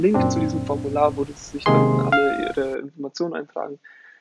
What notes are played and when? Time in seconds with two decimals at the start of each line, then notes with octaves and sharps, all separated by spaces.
0.14 F#2 A#2 C4 D4
1.66 C3 D#3 G#3 A#3 G#4 C6
2.12 F5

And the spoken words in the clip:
Link zu diesem Formular, wo das sich dann alle ihre Informationen eintragen.